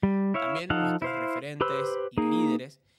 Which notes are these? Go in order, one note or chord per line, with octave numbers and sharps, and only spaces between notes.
G3
E4 C#5 E5 F5
F3 D#4 A4 F5 F#5
E4 C5 F5
G4 B4 C5 B5 E6
A#3 D#4 G#4